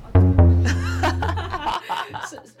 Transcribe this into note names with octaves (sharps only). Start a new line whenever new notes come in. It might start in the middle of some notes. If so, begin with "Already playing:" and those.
F#2
F2